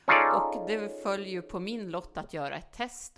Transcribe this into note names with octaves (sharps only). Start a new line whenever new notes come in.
C#4 D#4 F4 G#4 A4 D5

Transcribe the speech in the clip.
Och det föll ju på min lott att göra ett test.